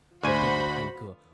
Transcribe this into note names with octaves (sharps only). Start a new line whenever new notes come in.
D2 F#4 C5 G#5 B5